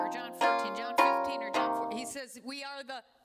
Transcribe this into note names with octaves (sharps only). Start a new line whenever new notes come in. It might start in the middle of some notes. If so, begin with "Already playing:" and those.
Already playing: F3 C4 D#4
A#3 C#4 F4
G3 C#4 F4 A#4
C3 D#3 A#3